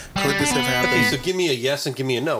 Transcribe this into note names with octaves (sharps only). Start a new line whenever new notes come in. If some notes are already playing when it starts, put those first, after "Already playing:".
G3
G3
D4
B3